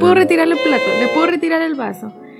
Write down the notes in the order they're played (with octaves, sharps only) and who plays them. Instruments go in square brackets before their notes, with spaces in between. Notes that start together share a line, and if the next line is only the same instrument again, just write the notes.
[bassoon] F2
F#2
G2
[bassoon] A2 [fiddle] C5
[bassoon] A#2
A2
A#2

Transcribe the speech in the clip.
puedo retirar el plato, le puedo retirar el vaso.